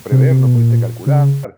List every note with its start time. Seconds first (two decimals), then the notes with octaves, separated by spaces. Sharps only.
0.11 C3
0.30 C3
0.46 B2
0.56 A#2
1.06 C#3